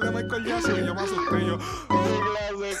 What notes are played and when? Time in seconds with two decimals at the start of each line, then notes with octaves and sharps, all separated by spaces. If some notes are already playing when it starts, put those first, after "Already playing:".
0.01 G#2 F#3 C#4 F#6
0.32 F#6
0.64 G#2 F#3 C#4 F6
1.18 C#6
1.27 G#2 F#3 C#4 D6
1.90 G#2 F#3 C#4 B5
2.22 D6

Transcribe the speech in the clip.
de Michael Jackson y yo me asusté. Yo, ¡Qué clase,